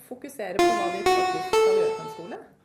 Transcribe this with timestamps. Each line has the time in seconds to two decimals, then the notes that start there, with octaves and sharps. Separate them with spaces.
0.59 F4
1.06 F#4
1.53 A4